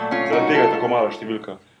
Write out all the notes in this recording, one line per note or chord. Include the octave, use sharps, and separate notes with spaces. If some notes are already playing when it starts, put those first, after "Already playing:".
Already playing: A#2 F#3 A3
C#4 F4
D#4 F#4
F4 A4